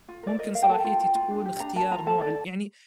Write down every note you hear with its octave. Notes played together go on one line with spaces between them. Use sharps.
F4
A#4 D5
A#4 D#5
A#4 F5
G5
A4 A5
F4 G5
F4
F4
D4
G4
D4 A#5
A#4 A5
F4 A#5
A4 A5
A4 D5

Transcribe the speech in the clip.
ممكن صلاحيتي تكون اختيار نوع يعني